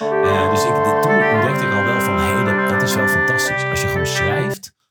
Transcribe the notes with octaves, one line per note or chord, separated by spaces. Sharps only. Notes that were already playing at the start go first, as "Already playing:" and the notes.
Already playing: D3 A3
G4
D5
C5
C5
A4
G4
F4
C3 G3 C4
D4
C4
D4
C4
F4
D4
C3 G3 G4
A4
G4
D4